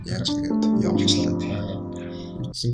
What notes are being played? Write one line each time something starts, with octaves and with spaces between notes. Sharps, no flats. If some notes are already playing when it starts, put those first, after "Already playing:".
D4
A3
A3
G3
F3
G2
G2
F2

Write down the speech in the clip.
яаж нэгэд явуулчлаа. Аха. Юуцсан